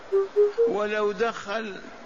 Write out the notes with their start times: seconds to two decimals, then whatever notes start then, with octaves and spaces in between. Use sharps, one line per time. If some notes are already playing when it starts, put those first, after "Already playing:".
0.12 G4
0.36 G#4
0.58 A#4